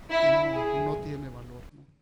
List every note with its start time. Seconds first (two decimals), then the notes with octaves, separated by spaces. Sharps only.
0.11 E4
0.54 G#4